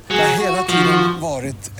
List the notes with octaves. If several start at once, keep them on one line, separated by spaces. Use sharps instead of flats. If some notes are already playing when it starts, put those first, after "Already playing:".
F#3 G#4
F#4
F3 F#4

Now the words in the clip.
Det har hela tiden varit